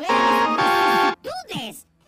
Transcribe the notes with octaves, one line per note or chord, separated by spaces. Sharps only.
A#3 C4 C#4 G#4 A#4
D#4
F4 G4 G#5 A5 C#6